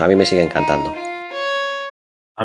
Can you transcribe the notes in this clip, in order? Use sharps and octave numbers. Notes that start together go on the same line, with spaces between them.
F4
D#4
F4
C#5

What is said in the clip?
a mí me sigue encantando. A